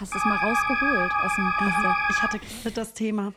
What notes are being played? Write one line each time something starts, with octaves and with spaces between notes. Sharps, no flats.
G#5 D6 D#6